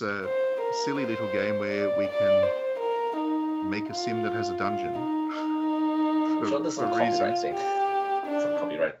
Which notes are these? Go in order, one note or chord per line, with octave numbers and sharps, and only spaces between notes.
C5
A#4
C5
D5
D5
C5
A#4
D#4
F4
F4
D#4
D#4
F4
G4
D4